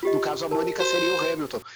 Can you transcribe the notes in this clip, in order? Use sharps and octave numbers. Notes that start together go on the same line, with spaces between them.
F4 G4 D#5
A#4 A5
F#4 C5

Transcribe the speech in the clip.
No caso, a Mônica seria o Hamilton.